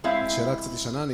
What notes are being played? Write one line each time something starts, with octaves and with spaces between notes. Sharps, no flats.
G#3 C4 E4 E5 F5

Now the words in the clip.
שאלה קצת ישנה, אני